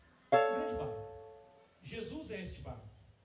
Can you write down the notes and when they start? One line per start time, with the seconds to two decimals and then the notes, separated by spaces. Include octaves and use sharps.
0.32 A4 C#5 F5